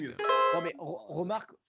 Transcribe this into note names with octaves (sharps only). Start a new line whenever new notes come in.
G#4 C5 E5